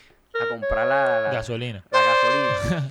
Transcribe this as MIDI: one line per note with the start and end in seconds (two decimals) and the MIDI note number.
0.35 0.53 70
0.62 1.46 73
1.93 2.57 72
1.93 2.82 74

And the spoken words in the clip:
a comprar la, la- Gasolina. La gasolina.